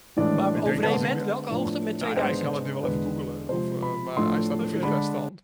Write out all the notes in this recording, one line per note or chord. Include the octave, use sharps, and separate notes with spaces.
A2 E3 G#3 D4 D5
D3 G#3 B3 A5
A2 F3 B3 D4
G#2 G#3 B3 D4 C5
E2 D3 G#3 D4 B4
C3 F3 G#3 C5
B5
A2 F3 A3 D4 C6
D3 G#3 D4 B5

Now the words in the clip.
Maar denk overeen ik met nu- welke hoogte? Met nou ja, 2000. ik kan het nu wel even googlen. Of, eh, maar hij staat op Oké. vliegtuigstand.